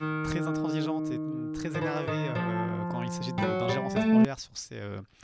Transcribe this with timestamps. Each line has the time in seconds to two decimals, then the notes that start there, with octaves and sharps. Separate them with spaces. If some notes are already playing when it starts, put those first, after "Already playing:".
Already playing: D#3
1.75 F3
1.81 E3
2.08 D#3
2.35 F3
3.38 G3
3.42 F#3
3.69 G3
3.96 A3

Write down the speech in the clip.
très intransigeante et très énervée euh, quand il s'agit d'ingérence étrangère sur, ses, euh,